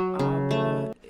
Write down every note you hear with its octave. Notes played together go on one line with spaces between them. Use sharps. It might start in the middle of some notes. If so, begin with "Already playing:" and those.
Already playing: F#3
C#3
A3